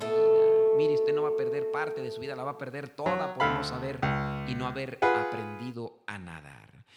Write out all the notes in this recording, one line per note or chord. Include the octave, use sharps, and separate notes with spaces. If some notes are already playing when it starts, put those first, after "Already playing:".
B2 A3 A4
F#3
D2 A4 F5 B5
C#2
F4 G#4 B4 F#5